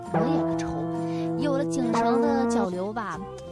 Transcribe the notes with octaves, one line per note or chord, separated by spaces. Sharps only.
E3
A#3